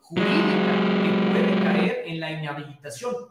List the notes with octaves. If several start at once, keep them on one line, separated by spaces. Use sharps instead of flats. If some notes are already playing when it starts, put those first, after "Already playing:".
F#3 G#3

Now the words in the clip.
jurídica que puede caer en la inhabilitación.